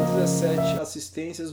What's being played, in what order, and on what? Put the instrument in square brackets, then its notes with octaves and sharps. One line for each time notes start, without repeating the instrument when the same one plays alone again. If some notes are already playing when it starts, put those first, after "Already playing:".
Already playing: [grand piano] C#3 F3 A#3 D#5
E5